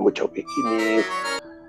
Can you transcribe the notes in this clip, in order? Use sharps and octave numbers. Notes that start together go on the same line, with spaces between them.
D6
C4
A#4 E5
F#3
C#5
C#4 A#4 F6